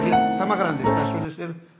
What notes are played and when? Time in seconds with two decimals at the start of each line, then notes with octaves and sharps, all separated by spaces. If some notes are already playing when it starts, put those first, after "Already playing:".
Already playing: D#3 A3 C4 A5
0.12 F#5
0.83 A2 A3 C#4 A4 C5 A#5